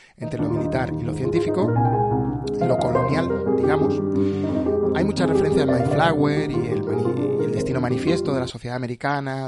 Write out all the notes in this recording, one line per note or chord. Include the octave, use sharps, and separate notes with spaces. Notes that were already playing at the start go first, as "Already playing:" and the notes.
D#3 D#4
D#2 D4
F4
G3 D#4
D#2
D#3
G#2
G#3 F4
F4
G#2
D#4
A#2 D4
A#4
C2 G#5
G5
G#3 G#5
C2
D3
G#3
F3 F5
D#5
D#2 F5
C3 C5
F2
G3 A#4
F2 G#4
D#3 G4
G#4
G2 G4
G3
G2
D3
D#4
F2
D#4
G#3 G4
F2
D#3
F2
G#4
G3 G4
G#4
F2
A#4
C3 D5
F5
D2
D5
G3
D2
D#3 G4
G#2 F4
G3 G4
G#2 A#4
G#4
C3 F4
D4
G#3
G#4
D#3 A#4
F2 C5
D3
F2 G4
G3 F4
F2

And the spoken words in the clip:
entre lo militar y lo científico, lo colonial, digamos. Hay muchas referencias a Mayflower y el, y el destino manifiesto de la sociedad americana,